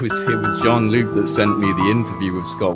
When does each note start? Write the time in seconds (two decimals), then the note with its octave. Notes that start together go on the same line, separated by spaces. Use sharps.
0.10 G3 E6 F#6
0.27 E3 E6 F#6
0.44 G3 E6 F#6
0.61 A2 D6 E6
0.79 A2
0.96 G3
1.12 E3
1.30 E3
1.36 E6
1.46 A2 C#6 D#6
1.63 E3 C6 D6
1.80 E3 B5 C#6
1.97 A2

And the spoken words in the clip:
was it was John Luke that sent me the interview with Scott